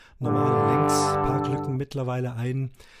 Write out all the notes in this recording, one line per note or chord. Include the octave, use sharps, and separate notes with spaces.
G2 D3 A4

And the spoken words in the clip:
normale Längsparklücken mittlerweile ein.